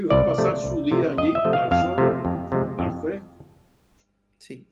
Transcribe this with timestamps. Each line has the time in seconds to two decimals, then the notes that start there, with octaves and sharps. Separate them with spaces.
0.10 C2 D5
0.38 C3 F3 A3
0.64 C2
0.91 C3 F3 A3
1.18 F2 D#5
1.35 E5
1.45 C3 F3 A3
1.53 F5
1.71 F2 F5
1.98 C3 F3 A3
2.25 F2
2.52 C3 F3 G#3
2.79 F2